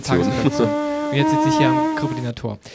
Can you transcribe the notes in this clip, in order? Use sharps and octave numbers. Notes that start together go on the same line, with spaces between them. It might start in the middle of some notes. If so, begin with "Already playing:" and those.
C4
D4
D#4